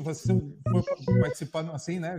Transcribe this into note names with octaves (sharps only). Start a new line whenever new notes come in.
A#2 F#3
A#2 F#3 D#5
C#5
A#2 F#3 B4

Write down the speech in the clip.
Você for participando assim, né?